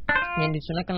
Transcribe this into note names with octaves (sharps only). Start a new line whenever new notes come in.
D4
C5
F4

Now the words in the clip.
yang disunahkan